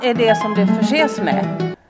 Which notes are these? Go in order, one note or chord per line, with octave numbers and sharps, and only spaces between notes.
E2
G#5
C6
F#3
A3
G#3
A4
G#3
G3
E3
F#4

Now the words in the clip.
är det som det förses med,